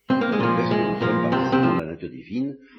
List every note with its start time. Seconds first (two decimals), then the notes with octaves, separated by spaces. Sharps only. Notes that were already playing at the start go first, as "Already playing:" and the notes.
0.10 C2 C4
0.21 A#3
0.32 G#3
0.40 A#2 F3 A#3
0.70 C2 G#3
1.01 A#2 F3 A#3
1.32 C2 C3 C4
1.52 C3 C4
1.63 F3